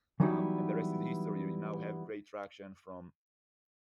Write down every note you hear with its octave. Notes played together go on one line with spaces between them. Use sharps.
E3 F#3 G3 B3 D#4 E4